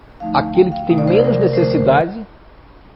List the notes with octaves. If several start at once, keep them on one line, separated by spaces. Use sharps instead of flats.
D2 D3 F3 A3 D#4 F5
A5
G5
F5
C3 D#3 A3 D#4
D5
C5
D5
A#4
A#4
C5
D2 D3 F3 A3 A#4
C5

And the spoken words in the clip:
aquele que tem menos necessidade,